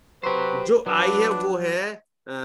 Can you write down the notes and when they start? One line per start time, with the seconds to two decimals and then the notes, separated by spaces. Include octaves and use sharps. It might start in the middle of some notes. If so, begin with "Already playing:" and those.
0.23 F#3 G4 B4 C5
0.86 F#3 D4 B4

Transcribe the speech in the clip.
जो आई है, वो है